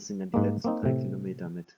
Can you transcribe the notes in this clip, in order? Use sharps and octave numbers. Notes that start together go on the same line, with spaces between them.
G#2 G#3 A#3
A#3 C4 D#4
A2 C3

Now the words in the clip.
sind ja die letzten drei Kilometer mit,